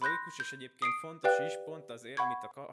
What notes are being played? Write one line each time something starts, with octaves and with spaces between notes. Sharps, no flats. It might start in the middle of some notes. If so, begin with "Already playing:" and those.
B5 C6 F#6 G6 A#6
G6
D#6 C7 D7
G4 B4 D5 F5 G5 F#6
F#5 B5 C#6 G#6